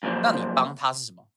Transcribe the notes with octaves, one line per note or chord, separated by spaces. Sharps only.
F#2 A#2 C#3 E3 F3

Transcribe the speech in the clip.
那你帮他是什么？